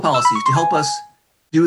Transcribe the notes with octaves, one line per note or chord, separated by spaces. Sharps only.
E6
B5
C#6
C6
G#5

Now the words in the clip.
policies to help us do